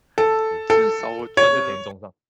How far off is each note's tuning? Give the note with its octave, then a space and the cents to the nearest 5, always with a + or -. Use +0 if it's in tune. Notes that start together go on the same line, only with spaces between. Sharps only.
A4 +0
A4 +10
C#5 +10